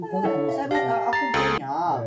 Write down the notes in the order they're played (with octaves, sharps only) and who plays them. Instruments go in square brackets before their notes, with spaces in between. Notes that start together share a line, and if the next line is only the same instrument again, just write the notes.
[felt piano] E4 A4 C#5
[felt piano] G4 A5 A#6 [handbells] F5
[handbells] A#5 C7 [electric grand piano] A6
[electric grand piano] C#2 [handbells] G#4 A4 D#6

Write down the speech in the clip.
composto. Era assim. acompanhava,